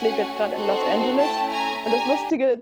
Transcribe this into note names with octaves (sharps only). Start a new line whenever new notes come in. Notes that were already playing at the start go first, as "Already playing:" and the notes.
Already playing: A3 C#4 F#4 F#5 G#5
C4 D#4 F#4 A4
A3 C#4 E4 G5 A5
G#5 A#5
D4 G4 G#5 A#5